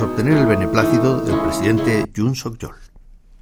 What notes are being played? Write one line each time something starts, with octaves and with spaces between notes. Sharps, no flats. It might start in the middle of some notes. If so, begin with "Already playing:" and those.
Already playing: B2 G#3 B3 D#4
E3 A3 D#4
E3 A3 D#4
C#3 G#3 C#4 E4
C#3 G#3 C#4 E4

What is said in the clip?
obtener el beneplácito del presidente Yoon Suk-yeol.